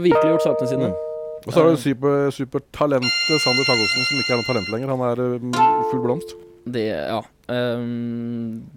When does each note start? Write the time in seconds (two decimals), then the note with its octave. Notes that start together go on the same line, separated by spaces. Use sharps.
0.11 A#4 D#5
3.02 F6 C7
5.53 F4 A4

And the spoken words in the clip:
virkelig gjort sakene sine. Mm. Og så har du super, supertalentet Sander Sagosen, som ikke er noe talent lenger. Han er full blomst. Det, ja. Um,